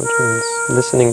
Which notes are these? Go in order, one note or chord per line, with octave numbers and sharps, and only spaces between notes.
A#4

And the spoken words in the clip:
which means listening